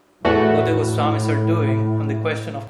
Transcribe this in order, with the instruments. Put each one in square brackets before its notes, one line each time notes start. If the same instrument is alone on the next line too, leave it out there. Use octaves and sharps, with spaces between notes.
[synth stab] E2 A3 F#4 [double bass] A2